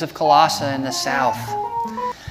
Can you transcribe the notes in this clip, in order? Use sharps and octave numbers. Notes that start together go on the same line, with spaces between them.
G#5
G2
A#2
B2
F4
B3
A5
A#2
G#4
A#4
A3
B4